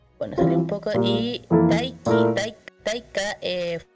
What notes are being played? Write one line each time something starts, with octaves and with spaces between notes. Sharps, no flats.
E3 G3 C4 F4
A#2 G3 A#3
F2 E3 A#3 E4 A4
A#2 A3 E4 A#4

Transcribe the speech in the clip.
bueno salió un poco y Taiki Tai- Taika eh,